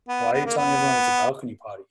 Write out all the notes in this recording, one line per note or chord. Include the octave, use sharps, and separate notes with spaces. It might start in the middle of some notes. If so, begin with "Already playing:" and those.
B3
B3
A#3
B3